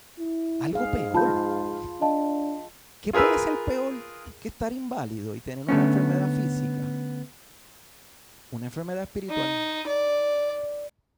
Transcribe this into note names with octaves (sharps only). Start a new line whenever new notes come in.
E4
G#2 G#4 F5
F4 A5 B5 G6
D4 D#5 F5 A5
F4 G#4 A#4 B4 E6
D3 A3 B3 C#4
D#4
D5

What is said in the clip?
algo peor. ¿Qué puede ser peor que estar inválido y tener una enfermedad física? una enfermedad espiritual.